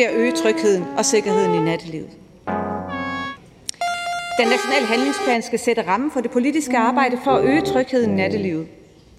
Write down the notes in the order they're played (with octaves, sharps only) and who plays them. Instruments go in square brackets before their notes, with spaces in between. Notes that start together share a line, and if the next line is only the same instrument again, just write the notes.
[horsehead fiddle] E4
C#4
A4
[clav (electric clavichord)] F#2 F3 B3 [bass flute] G#3
[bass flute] C4 [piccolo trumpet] C#5
[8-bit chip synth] F5
G4 G#4 G5
[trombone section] B3
D2 C#3 G4
G2 E3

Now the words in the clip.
at øge trygheden og sikkerheden i nattelivet. Den nationale handlingsplan skal sætte rammen for det politiske arbejde for at øge trygheden i nattelivet.